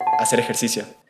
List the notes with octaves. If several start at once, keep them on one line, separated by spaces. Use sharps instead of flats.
F#5
A5
F#5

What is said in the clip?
hacer ejercicio.